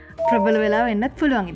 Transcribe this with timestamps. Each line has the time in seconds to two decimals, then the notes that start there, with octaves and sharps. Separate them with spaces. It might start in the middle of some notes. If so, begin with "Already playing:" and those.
0.19 E5
0.25 A#5
0.31 D5